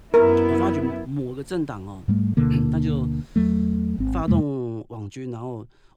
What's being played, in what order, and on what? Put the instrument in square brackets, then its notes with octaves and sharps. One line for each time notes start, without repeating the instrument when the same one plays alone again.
[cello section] F#2 B3 E4 [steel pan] A#4
[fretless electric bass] G#2 G3 A3
D2 B2 D3 A#3
E2 F#3 A3
G#1 C4
F2 C3 G3 A3